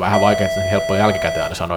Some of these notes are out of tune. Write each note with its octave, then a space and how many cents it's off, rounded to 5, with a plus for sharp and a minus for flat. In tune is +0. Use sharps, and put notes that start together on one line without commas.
E5 -5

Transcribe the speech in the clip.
vähän vaikea, helppo jälkikäteen aina sanoa,